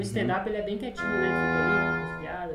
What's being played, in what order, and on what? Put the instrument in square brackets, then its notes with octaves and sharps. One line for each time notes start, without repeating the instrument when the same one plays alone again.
[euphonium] E2 [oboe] F4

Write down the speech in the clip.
stand-up ele é bem quietinho, né? Ele fica ali, conta as piadas.